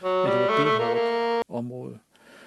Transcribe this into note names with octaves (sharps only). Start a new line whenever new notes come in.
F#3
G3
A3
A3
A#3
A#3